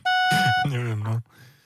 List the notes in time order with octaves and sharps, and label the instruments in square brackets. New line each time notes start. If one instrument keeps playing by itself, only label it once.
[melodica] F#5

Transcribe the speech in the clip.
Neviem, no.